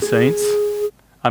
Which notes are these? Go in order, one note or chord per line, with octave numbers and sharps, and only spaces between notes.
G#4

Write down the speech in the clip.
saints. I